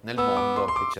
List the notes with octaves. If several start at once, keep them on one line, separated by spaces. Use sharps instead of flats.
B3 E6
D6
C6
C6
D6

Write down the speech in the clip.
nel mondo che ce